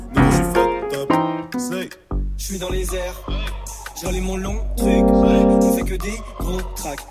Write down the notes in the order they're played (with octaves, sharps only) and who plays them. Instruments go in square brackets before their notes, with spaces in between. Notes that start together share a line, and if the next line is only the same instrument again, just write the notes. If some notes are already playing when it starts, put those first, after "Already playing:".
[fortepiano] C#2 G#2 B3 G4 G5
F3
F4 G#4 A#4 C5 F5
G#4
E3 D#4 C5 G5 A#5 C6
B3
[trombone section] G3 A#3 C4